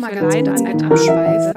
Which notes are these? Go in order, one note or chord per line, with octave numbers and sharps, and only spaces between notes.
D#3 B4
C#4
A#3
D#3
E3 A#4
E3 E5
E3 E5